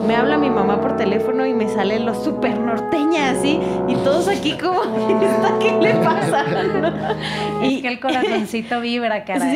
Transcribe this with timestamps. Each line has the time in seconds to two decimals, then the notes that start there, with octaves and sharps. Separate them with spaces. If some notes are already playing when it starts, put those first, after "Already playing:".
Already playing: F#2 D#3 A3
0.28 F#4
0.69 A4
1.52 C#2 B2 G#3 B3
2.36 G#4
3.18 C#2 B2 F#3
4.01 B4
4.84 B2 F#3 A3
5.67 A4
6.50 D#2 D#3 G#3
7.34 G#4